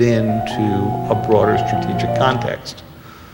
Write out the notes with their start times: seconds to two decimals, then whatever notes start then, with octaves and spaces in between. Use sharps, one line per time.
0.07 D5
0.18 D#5
0.28 F5
0.39 F#5
0.51 B2 G#5
0.70 B2 F#5
0.92 F3 F5
1.12 A#2 F#5
1.33 F3 G#5
1.43 F5
1.53 A#2 F#5
1.75 F3 F#5
1.95 A#2 F5
2.08 D5
2.16 F3 D#5
2.30 G#5